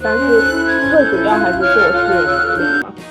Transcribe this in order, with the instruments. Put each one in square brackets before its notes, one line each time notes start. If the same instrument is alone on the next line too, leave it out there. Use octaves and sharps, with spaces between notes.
[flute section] C5 F#6
C#4
A4
E4
C5 G#6
C#4
A4 G6
E4
F4 F#6
F4
C#5 F6
A4
F4 F#6
F4
C#5 E6
A4 F6
F#6
D4 G6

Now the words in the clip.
但是最主要还是做事的能力嘛。